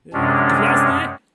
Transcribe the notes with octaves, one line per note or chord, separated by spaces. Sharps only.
F#2 C3 G#3 C#4 D4